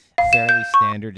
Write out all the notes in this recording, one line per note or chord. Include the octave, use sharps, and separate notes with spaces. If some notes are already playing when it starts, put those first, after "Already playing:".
F5
E7
G6
C#6